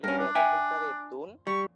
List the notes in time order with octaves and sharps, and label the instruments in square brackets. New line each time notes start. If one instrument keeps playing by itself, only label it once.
[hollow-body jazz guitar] G2 C#4 [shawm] A#4
[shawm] D4
[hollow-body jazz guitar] E5 G5 G#5
[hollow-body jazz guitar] G3 [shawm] C#6